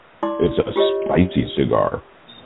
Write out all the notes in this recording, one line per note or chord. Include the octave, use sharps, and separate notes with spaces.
E4 D5 C6 D6
F4 G4 C#5 D#5